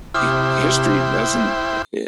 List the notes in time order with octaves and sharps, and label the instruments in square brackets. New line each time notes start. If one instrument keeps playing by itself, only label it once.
[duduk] C3 [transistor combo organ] E4 C5 G5 [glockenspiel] D6 D#6 F6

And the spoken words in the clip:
history doesn't,